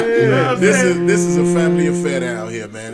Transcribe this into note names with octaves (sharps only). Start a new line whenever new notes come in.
C3
F#3
F3